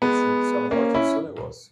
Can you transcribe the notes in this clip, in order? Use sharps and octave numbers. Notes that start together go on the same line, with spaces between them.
G#3 B3
A#3 C#4
C#4 E4